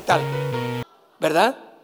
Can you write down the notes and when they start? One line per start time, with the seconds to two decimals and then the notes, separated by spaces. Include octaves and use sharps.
0.11 C#3 A#4
0.32 B4
0.52 B2 A#4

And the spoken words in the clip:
tal? ¿Verdad?